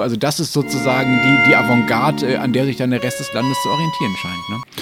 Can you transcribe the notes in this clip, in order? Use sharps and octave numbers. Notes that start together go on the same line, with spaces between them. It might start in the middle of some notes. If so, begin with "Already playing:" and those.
D2 A#4 F5
C#5
B5
C#6